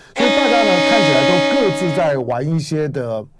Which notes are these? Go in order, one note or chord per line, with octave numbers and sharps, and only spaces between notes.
C#4 D#4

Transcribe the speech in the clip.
所以大家呢看起来都各自在玩一些的